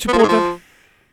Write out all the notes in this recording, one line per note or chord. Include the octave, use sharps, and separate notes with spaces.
B3
F3
G#3
G#2
F3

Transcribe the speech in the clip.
supporter?